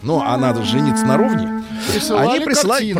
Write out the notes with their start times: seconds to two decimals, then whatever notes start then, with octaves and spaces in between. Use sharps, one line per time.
0.12 C#4
0.39 B3
0.64 A3
1.68 A3
1.86 C#4
2.02 D#4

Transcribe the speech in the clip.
Ну, а надо же жениться наровне. Присылали Они прислали картину.